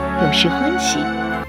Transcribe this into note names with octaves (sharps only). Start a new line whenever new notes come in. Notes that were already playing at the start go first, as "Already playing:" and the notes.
Already playing: F#3 A3 C#4
F#5
F#5
E3 A3 C4 F#5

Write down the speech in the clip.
有时欢喜，